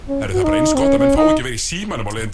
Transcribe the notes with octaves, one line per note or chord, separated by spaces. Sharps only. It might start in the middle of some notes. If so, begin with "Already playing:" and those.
C#4
F#4
D#4
C4
C#4
C#4
D#4